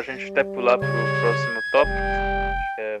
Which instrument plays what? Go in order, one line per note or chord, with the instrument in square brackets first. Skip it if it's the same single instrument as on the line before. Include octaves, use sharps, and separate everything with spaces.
[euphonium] G3
[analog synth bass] C#3 [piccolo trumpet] C#5 [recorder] G#6
[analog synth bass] F1 [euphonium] G3 [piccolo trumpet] G5